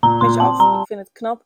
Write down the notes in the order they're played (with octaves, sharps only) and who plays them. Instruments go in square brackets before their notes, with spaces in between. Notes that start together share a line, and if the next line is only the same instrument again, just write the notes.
[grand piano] A#2 [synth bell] A#5
[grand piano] A#2 [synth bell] C6
[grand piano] C4 [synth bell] A5
[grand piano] G3 [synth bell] A#5